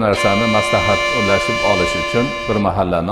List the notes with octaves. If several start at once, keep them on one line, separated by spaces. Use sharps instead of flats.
F4 D5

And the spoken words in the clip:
narsani maslahatlashib olish uchun bir mahallani